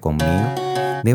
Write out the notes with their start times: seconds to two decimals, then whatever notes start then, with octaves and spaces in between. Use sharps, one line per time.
0.19 C#3
0.38 F#4
0.56 F#4
0.75 C#3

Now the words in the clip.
conmigo. De